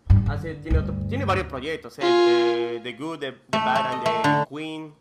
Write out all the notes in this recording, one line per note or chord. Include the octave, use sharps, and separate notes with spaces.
G2
D3
D2 G2
F4 G#5
A3
A3
D#5
A3
D3